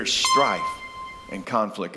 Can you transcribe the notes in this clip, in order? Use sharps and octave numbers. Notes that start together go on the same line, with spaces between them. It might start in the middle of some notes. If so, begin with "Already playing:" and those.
C6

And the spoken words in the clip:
is strife and conflict